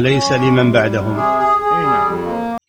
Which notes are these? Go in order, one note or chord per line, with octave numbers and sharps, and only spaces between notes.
C#4
C3
G3
G3
C3
G#4
G#4
G#4
G3
F2
A#3